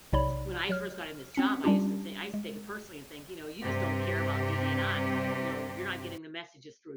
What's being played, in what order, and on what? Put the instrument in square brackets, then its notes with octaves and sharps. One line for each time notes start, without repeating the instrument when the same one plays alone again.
[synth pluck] B1 C3 D#4 C#5 D5 B5
F#3 C#5 F6
C4 C#4 B6 C#7
G3 C#4 D4 F4 G4
G#3
[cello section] G2 C3 G4